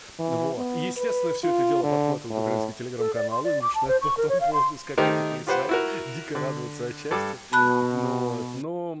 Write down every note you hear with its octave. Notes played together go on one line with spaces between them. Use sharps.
E3
B3
B4
F4
D3
A2
A4
D5
C6
D5
D6
A5
C5
C#6
A#4
C#5
F5
C6
D#3 A3 D#4 G4 A#4 C5
F4 G4 B4 C5 F#5
E4 F#4 A#4
D3
G2 A4 D6
B2 A5 B5 F#6